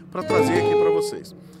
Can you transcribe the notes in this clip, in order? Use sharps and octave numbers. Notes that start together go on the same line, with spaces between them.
D#4
A4
C4
F4
G#4